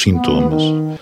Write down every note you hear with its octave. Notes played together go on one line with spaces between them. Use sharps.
B3
D#3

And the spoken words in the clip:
sintomas,